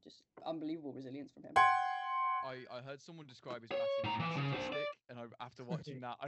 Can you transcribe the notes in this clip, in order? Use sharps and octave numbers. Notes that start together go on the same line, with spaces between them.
F#5 G5 C6 G#6
C#5
A2 A#5
E3
C#3
D4 C5
D5